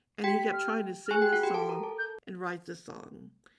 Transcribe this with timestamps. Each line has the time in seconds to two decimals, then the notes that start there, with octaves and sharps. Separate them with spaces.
0.24 G4 G5 B6
0.38 B6
0.53 F6
1.06 F6
1.10 G#4 G#5 F#6
1.22 G4 G5
1.33 F#4 F#5
1.43 G4 G5
1.54 A4 A5
1.69 A#4 A#5
1.83 A4 A5
1.98 G6